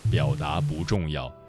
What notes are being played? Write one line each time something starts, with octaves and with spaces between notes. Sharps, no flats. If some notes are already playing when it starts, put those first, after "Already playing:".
A2
A#2
D3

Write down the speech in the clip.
表达不重要，